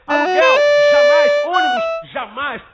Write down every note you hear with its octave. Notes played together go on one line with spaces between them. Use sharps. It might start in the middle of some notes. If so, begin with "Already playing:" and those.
D4
F#4
C5
D5
F#5
E5